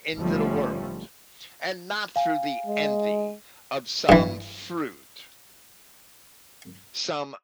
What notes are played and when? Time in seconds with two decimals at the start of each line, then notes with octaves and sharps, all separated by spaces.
0.17 G1 G#2 F3 G3 A3 C#4
2.16 F5 G#5
2.66 G#3
4.09 G2 E3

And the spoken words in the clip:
into the world, and not through the envy of some fruit some